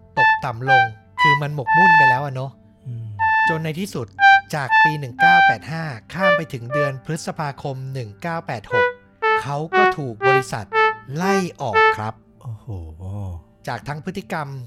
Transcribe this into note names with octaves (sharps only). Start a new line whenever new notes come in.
A5
G5
B5
A5
A5
G5
A5
G5
D5
D5
B4
A4
F#4
G4
A4
G4
A4